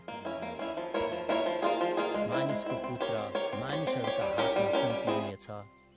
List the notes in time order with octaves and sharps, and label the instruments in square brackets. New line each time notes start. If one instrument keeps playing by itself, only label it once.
[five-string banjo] A#3
C#4 E4
A#3
C#4 E4
F3
A#3 E4 A#4 C#5
F3
A#3 E4 A#4 C#5
F3
A#3 F4 G#4
F3
A#3 F4 G#4
G#3
C4 E4
G#3
C4 E4
C4
G4 A#4 C#5
C4
G4 A#4 C#5
C4
G4 C#5
C4
G4 C#5
G3
C#4 G4 A#4
G3
C#4 G4 A#4
G3
C4 E4 G#4